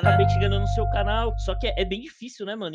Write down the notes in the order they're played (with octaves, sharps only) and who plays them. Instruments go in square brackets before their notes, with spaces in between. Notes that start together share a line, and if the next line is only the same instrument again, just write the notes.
[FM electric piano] G1 F5